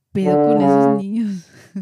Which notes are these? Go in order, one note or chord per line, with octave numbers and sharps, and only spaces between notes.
D3
C#3